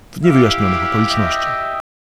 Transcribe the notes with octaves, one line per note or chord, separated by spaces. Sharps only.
E4 G4 E5 F5
D#5 E5 G5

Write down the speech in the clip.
w niewyjaśnionych okolicznościach.